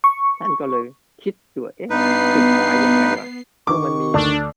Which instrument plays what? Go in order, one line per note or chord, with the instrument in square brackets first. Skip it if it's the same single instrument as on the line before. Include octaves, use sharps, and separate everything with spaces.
[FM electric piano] C#6
[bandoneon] G2 D#4 B4 [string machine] B3 C7
[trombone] D#3 [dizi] C#6 [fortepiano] D6
[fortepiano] D2 [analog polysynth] D4